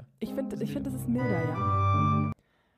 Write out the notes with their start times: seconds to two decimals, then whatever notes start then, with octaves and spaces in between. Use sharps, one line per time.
0.24 G#3 C4
0.67 C2 G2
1.18 A#2 B3 D4 B5
1.54 G2 G3 D6
1.94 D3 A3 D4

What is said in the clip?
Das, ich finde, ich finde, das ist milder, ja. Ja.